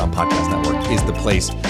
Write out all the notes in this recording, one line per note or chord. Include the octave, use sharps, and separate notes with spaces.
C4 D4 C6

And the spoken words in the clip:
On Podcast Network is the place